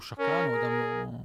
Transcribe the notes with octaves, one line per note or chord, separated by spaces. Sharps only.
C#4 A#4
G#4